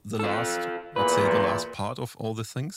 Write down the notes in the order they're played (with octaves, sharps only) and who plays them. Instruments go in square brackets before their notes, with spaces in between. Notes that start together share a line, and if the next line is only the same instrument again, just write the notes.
[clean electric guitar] F4 A4
[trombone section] E2 A#2 [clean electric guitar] B4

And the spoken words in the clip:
the last, let's say, the last part of all the things.